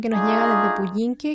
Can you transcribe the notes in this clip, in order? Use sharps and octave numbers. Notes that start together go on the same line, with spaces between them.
A3 D4 D#4 F4 G#4